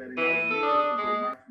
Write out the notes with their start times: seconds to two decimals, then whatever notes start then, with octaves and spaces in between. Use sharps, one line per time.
0.17 E3 D#7
0.50 A4
0.63 D4 D#6
0.78 D#6
0.98 G#3